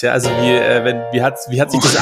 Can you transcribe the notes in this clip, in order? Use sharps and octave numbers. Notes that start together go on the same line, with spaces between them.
A#4 C#5 D5 F5 G5 A#5